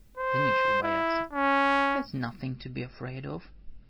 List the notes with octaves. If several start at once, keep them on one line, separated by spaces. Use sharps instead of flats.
C5
E4
C#4